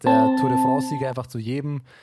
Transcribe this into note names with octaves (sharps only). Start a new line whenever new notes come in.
C4 A5